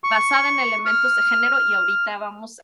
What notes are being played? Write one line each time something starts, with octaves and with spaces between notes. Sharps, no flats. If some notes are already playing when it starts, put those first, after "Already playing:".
C#6
F6